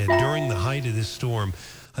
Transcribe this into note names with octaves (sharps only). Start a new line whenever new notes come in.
F4 E5 G5 A#5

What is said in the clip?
during the height of this storm, I